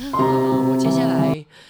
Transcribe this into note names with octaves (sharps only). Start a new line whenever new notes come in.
C6
C3 A#5
C3
E3
E3